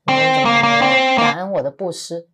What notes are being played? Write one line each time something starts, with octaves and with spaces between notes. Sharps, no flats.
C4
A#3
A#3
C4
A#3